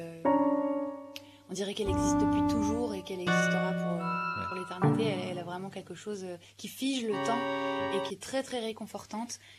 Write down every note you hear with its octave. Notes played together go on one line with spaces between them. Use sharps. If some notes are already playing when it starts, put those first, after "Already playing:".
C#4 D4 C#5 A#5
G#1 F2 D4
F3 F#4 D5 D#5 F#5 C#6
B5 E6 F6
A#2 D3 G3
C#3 G4 C#5 A#5 B5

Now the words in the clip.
euh, on dirait qu'elle existe depuis toujours et qu'elle existera pour, Ouais. pour l'éternité. Elle, elle a vraiment quelque chose qui fige le temps Mm. et qui est très très réconfortante.